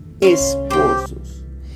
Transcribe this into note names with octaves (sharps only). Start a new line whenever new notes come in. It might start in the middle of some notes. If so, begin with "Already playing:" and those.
C#4 F5 C6
G4 C5 G5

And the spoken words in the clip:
esposos.